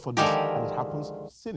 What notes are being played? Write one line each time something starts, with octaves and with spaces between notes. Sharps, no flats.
D3 D#3 F3 G#3 G4 A#4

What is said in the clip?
for this, and it happens, sin